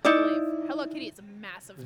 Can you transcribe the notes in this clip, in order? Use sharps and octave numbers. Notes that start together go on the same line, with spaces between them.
D#4 E4 D5